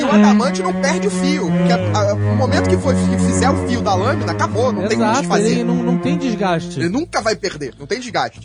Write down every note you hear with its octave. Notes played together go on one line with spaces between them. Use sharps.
G#3
F#3
F#3
F3
G#2
G#2
F#2
F#2
G#2
G#2
A#2
F3